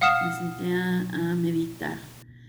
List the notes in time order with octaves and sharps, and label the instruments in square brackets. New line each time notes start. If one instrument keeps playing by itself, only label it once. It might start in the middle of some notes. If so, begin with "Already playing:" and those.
[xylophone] F5 F#5 D#6 F6 C7 E7